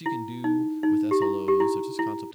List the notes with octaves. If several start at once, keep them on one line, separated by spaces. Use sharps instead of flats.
E4
D#4
D#4
G4
E4
G4
E4
E4